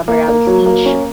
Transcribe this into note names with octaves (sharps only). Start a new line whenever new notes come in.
A#3
A#3
F#3
A#3
C#4